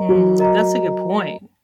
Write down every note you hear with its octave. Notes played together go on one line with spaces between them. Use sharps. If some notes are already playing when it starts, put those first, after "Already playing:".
Already playing: A#4 D#5 A#5
F#3
A#4 D#5 A#5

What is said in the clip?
Mm, that's a good point.